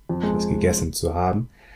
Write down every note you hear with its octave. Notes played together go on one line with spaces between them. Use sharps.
F2
G#3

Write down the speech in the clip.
etwas gegessen zu haben,